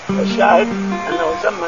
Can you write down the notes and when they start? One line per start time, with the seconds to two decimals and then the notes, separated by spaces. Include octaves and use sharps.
0.09 G3
0.30 A#3
0.50 A#3
0.71 G3
0.92 F4
1.12 F4